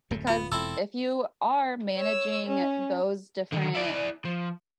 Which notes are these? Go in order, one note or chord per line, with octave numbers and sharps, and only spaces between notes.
D1 F#2 A2
B3 F4 F5
E1 C4 E4 A4 E6
C#5 E6
C#4
D3 D#3
E4 D5
F3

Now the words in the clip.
Because if you are managing those different